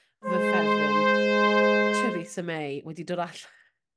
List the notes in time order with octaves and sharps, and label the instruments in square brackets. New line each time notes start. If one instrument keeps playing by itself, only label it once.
[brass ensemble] G#3 C5